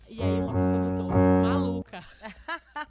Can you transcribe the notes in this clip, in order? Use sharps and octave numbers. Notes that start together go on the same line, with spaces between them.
F#2
F#2
F#2